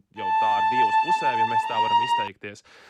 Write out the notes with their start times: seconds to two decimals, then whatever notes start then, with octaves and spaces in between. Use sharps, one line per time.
0.22 A5
1.65 A#5